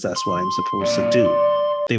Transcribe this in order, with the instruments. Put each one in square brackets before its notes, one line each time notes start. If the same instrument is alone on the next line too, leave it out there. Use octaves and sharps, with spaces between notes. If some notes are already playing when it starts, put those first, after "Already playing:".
[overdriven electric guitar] C6
[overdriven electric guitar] F2 A#2 [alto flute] D5
[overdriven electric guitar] C6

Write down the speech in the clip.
that's what I'm supposed to do. They